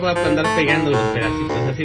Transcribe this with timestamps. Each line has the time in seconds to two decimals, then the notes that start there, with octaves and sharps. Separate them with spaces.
0.16 F3
0.44 A3
0.68 E3
0.93 A2
1.21 D#3
1.49 D2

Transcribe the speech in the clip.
voy a andar pegando los pedacitos, así